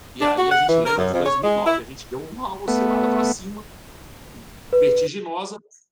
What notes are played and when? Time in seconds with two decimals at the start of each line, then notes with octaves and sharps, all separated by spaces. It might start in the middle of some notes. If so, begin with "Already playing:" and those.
0.21 D4
0.38 F#4
0.51 F#5
0.69 E3
0.86 A#4
0.98 F#2
1.14 F2
1.26 C#5
1.44 G#3
1.66 E4
2.68 A3 B3
4.73 B4